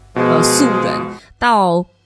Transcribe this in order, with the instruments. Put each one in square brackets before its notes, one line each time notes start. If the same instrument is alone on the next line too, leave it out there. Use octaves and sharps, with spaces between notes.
[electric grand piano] B2 [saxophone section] F3 G#3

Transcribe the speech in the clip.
呃素人，到